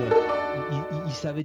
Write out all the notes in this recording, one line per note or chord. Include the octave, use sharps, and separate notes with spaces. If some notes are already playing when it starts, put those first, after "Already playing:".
Already playing: D#2 D4 D#4 F#4
A4
D5